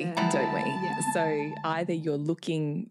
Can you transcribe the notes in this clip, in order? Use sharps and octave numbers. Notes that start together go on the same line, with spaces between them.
D2 G3 G#3 B3 E4 A5 A#5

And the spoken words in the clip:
Yeah, don't yeah, we? yeah. So either you're looking,